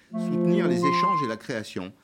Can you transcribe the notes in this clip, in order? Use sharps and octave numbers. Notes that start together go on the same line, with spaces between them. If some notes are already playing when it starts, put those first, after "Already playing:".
F3 A3
C6